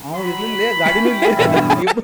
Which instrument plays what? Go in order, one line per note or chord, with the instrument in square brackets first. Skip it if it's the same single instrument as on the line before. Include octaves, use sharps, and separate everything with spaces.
[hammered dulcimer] F#3 [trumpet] B5
[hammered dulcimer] C#4 E4 G5
[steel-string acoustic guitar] G2 B2 E3 [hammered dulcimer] E4 A4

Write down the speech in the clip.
ಅವ್ ಇರ್ಲಿಲ್ಲ ಗಾಡಿನೂ ಇಲ್ಲ